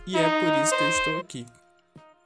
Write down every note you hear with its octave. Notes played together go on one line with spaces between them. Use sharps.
D#4
C5